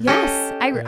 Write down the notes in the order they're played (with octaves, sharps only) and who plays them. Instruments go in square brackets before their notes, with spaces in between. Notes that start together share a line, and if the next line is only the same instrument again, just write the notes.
[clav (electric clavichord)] C#4 [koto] G4 A4 D#5